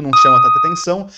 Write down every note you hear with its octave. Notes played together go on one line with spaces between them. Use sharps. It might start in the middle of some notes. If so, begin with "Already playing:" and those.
D#6